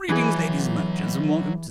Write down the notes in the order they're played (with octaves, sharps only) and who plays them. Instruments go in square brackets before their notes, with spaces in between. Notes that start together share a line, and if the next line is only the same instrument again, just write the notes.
[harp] E3 G#4 [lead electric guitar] F#3 B5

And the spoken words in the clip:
Greetings, ladies and managers, and welcome to